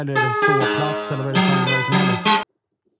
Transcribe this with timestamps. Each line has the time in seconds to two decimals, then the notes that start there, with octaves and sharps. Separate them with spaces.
0.15 G#4
0.42 G4
0.60 G#2
1.35 F3
1.66 B4
1.92 F3
2.25 G3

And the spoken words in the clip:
Eller är det ståplats? Eller vad är det som, vad är det som gäller?